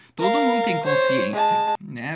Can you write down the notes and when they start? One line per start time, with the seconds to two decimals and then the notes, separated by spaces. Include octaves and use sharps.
0.19 A#4 F5
0.85 C5 C#5
1.33 G#3 A5